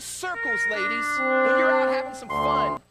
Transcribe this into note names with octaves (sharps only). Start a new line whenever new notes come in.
A#4
D4
C4
D2 C6